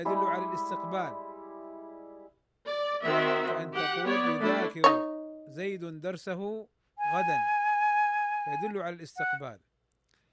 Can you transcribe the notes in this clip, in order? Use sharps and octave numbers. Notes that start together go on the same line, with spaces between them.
G3 G#3 E4 G#4
D5
D#3 C4 F#4 E5
G4 F#5
B3 C#5 D5
A3 D4 E4
D#4 C#5
G#5
F#5